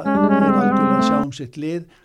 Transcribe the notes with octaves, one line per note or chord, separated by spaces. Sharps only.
G#3 C#4
G3 D4
G#3
C#4
C#4
C4
B3
C4
A3